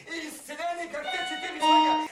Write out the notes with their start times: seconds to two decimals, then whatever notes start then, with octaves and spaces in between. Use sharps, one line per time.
1.04 F#5
1.60 D#4 A#5